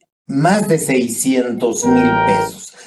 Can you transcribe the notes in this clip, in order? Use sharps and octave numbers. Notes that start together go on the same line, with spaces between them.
A1 A#4 G5